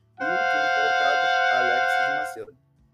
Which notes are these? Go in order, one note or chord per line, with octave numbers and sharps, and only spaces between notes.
C5 F5 F#5